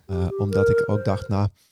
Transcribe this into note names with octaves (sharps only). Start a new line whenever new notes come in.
G4
G4
A#4
C5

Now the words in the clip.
Uh, omdat ik ook dacht, nou,